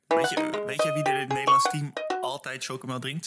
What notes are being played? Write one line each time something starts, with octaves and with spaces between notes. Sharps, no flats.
E3
F#5
D#4
G#3
D#5
G4
G#4
C#6
F#5
D#5
F#4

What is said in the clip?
Weet je, weet je wie er in het Nederlands team altijd chocomel drinkt?